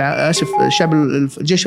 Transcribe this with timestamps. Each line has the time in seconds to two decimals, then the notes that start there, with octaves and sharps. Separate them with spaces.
0.12 D7
0.36 G4
0.53 G#5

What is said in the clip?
آسف الشعب الجيش